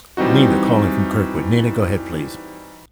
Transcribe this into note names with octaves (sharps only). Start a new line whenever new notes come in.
E3 G3 C4 D#4 F#4